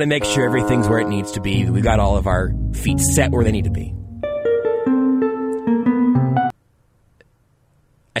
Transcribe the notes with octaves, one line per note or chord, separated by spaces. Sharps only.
G#2
A#2 B3
B1 E2 G#2
A1 G#2 C3
E2 C#3 F#3 C#4
A#1 E2 G2 A#3
D5
A#4
A4
C4
A4
A#3
B3
C3
F#5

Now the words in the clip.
to make sure everything's where it needs to be. We've got all of our feet set where they need to be. I